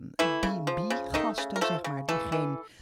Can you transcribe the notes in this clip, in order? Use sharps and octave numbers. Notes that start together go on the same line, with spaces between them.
E3 A3 E4
C#3
F3
C#3
D#3 A3 D#4
C#3
A#4
F3 A3 A4
C#3
E3 A3 A4
E3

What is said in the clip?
B&B-gasten, ehm, zeg maar, die geen